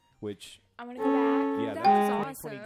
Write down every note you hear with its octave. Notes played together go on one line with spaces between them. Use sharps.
C#4 A4
G#3 G5